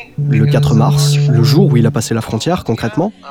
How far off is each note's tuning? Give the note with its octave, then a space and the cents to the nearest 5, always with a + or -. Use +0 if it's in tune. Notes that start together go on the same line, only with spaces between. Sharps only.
D3 -30